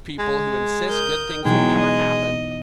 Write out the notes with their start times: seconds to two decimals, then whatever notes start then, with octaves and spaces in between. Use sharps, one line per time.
0.19 G#3
0.88 A#4 D#6 G6
1.45 B2 E3 F#3 G#3 D#4 G5
1.80 D#5